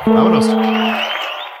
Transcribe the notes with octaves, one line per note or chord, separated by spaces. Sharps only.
A3 A#4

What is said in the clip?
Vámonos.